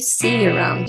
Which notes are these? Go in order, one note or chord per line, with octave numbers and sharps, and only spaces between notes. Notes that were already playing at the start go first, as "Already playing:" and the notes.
B1 B2 B3 E4